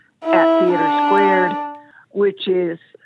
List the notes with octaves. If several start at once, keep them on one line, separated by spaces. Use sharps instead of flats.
E4
D4